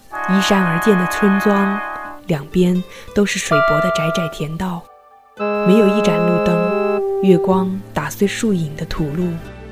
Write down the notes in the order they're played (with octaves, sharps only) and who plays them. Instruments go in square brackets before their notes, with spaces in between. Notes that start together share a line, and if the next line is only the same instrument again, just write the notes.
[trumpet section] D4 E4 F#4 D#5 G#5 C6
[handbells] E5 D6 F6
[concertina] G#3 E6
[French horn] C5
G4